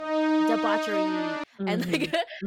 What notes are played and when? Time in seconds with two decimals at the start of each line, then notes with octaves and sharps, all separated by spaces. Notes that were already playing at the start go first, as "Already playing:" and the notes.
Already playing: D#4
0.46 D#4
1.02 D4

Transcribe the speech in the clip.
debauchery and like Mhm,